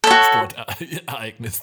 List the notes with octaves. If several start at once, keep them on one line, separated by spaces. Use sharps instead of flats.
F#4 A4 C#5